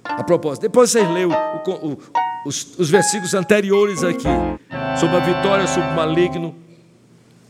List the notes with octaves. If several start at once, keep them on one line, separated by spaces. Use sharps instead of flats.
D4 F4
D#4 E4 A#5
D#4 G4 A4 D#5
F#5 A#5
G#5
C#6 C7
A#3 C4
B1 F2 A3 D#4 F4 C5 F5 G#5
D#2 C3 C4 C#5 E5 F#5 G5 A5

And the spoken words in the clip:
A propósito, depois vocês leiam o, o, os, os versículos anteriores aqui, sobre a vitória sobre o maligno.